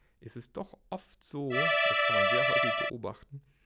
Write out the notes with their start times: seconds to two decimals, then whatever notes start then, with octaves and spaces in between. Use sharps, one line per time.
1.49 D5 E5